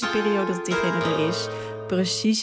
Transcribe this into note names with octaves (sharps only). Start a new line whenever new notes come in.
F4 G#4 A4 G5
E4 G#4 A#4 C5
A2 D#4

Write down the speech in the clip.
de periode dat diegene er is, precies